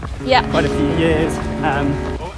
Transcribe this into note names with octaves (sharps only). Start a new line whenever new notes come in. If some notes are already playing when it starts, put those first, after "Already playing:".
C#3
D2
C#3
E1
E3
E1
D2
E1
C#3
E1